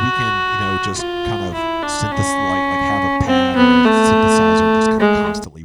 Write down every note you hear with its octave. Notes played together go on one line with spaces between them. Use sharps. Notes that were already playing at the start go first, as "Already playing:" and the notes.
Already playing: F#4
F4
E4
D4
C#4
C4
B3
A3
G#3